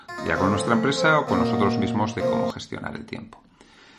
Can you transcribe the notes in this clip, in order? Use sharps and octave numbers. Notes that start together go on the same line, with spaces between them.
F4
D#4
C#4
C#3 F3 A3 C4
C#4
C4
A#2 F#3 A#3 D#4
C3 F3 A#3